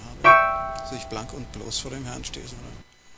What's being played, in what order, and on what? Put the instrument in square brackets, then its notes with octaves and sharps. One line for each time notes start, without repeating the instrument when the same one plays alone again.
[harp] E5 G5 C#6 E6 G6 D7